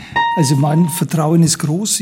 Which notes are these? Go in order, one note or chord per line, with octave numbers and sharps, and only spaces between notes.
A#5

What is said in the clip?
Also mein Vertrauen ist groß.